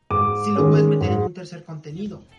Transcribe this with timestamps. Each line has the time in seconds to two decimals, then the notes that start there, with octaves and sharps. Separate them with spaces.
0.10 G#2 D6
0.56 D#3 G#3 C#4
1.01 G#2